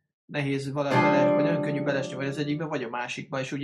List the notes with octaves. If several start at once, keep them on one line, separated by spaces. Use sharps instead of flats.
F3 G3 G#3 D4 C5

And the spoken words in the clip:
nehéz vala, beles, vagy nagyon könnyű belesni vagy az egyikbe, vagy a másikba, és úgy